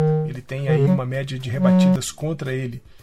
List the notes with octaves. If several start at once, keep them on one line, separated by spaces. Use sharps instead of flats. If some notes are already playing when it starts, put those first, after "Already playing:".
Already playing: D#3
D#3
C#3
F#3
F#3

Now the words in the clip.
Ele tem aí uma média de rebatidas contra ele